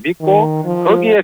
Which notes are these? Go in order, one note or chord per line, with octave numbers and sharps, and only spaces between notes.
D#3
F3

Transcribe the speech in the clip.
믿고 거기에